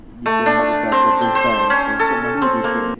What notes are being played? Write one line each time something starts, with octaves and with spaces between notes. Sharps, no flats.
A3
D4
C4
G5
C5
C#4
A4
C4
A#3